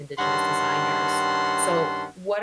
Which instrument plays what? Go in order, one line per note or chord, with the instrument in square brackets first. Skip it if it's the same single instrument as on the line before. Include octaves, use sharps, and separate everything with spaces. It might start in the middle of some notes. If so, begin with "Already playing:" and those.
[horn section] G2 D#3 C#4 F#5 A5 C6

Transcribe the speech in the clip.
Indigenous designers. So, what